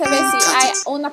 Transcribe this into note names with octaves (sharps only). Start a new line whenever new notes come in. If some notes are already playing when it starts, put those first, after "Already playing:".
G4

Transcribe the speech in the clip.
a ver si hay una